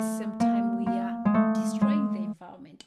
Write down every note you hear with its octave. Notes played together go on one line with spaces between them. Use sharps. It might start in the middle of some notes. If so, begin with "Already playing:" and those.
Already playing: A3
A#3
A#3
G#3
A3
G#3